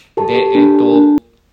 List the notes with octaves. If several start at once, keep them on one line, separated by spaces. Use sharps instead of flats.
G4 A4 A5
G4
D4
D4
D4